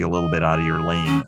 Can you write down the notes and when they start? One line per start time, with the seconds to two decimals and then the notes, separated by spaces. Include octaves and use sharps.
0.15 D#5
0.52 G#4
1.06 F#3 C#4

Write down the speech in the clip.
a little bit out of your lane.